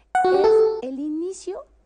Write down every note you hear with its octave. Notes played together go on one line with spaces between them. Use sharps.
F#5
F#4
G4
A4